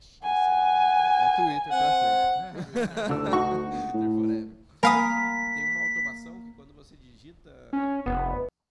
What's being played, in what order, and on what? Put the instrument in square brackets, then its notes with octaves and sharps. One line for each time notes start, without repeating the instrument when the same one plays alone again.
[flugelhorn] F#5 [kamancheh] G#5
[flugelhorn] C4 [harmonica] F#5
[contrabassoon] D2 [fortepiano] D3 E6
[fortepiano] D#4 F#4 C#6
[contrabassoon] A2
[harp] A#3 [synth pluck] A#4 F5 D#6 [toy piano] F#5 G#5 B5 [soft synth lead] B6
[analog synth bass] C#4
[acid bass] F1 [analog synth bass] B3